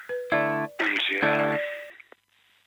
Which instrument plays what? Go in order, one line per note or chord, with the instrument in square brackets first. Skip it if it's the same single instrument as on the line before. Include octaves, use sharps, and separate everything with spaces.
[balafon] B4
[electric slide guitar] D3 A3 E4 [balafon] D5
[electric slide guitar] D3 A3 E4 [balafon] D5
[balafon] D5
D5